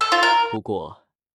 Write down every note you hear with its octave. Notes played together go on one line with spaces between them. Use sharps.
A4
F4
A#4